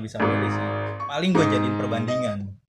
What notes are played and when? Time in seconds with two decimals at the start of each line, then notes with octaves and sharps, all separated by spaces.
0.20 G#1 G#2
1.00 C#6
1.35 G#2 D#4
2.08 D#5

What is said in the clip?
bisa milih sih. Paling gue jadiin perbandingan,